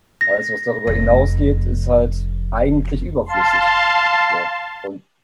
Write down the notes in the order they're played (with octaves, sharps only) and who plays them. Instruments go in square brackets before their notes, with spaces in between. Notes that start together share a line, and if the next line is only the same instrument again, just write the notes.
[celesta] A#6
[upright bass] F1 F2
[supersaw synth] F5 A5 C6